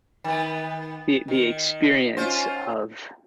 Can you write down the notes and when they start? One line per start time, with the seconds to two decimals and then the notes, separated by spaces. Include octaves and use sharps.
0.24 D#3 B3
1.28 D#3
2.17 C#4 F4 C5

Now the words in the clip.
the the experience of